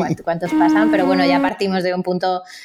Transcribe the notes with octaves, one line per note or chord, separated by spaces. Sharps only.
D#4
C#4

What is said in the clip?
cuántos pasan, pero bueno, ya partimos de un punto